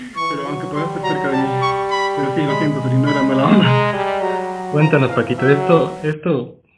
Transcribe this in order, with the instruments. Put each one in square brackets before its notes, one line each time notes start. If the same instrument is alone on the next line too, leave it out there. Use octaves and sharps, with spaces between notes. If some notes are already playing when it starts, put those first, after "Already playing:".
[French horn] E3 [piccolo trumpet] C#6
[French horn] F#3
[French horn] G3 [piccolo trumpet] C6
[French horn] F#3 [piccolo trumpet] A#5
[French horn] G3 [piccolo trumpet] A5
[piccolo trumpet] C#6
B5
[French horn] G#3 [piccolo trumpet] B5
[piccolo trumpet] B5
[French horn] G#3 [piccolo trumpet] A#5
[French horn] G3
[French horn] F#3 [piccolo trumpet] A#5
[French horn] F3 [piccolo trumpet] A#5
[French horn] E3 [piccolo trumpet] F5
[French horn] F#3 [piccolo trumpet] E5